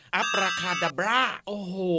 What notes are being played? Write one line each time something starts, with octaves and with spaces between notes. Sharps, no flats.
D6 D#6 G6 G#6 E7 F7
E6 G6 E7 F#7
D6 G6 B6
D#6 C#7 E7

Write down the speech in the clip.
อัปราคาดาบราโอ้โห